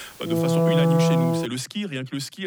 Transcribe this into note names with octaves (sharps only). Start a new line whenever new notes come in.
E3